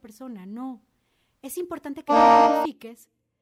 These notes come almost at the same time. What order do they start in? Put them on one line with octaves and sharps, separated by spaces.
D4 A#3 D#4